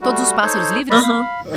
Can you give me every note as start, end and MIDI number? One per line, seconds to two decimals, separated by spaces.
0.01 0.36 55
0.01 0.36 57
0.01 0.36 66
0.43 0.79 63
0.43 0.79 69
0.43 0.79 72
0.43 0.79 73
0.90 1.01 71
0.90 1.01 74
0.90 1.01 75
0.90 1.01 83
1.03 1.41 77
1.03 1.41 83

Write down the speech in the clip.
Todos os pássaros livres? Uhum.